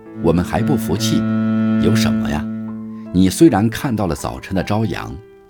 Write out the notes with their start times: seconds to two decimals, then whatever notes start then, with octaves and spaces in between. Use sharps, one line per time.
0.14 A2
0.54 A2
0.95 A2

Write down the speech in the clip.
我们还不服气，有什么呀？你虽然看到了早晨的朝阳，